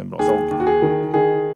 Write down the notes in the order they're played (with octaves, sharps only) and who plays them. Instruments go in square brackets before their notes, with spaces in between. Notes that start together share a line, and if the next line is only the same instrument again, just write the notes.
[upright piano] D#2 G#4
D#2
F#4
G#4
D#3
D#3 G#4